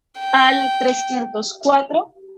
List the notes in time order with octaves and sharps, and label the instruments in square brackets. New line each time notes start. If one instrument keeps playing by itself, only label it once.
[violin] G5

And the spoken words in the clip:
al 304